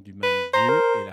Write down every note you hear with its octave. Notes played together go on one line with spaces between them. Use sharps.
B4
C5 A#5
A#4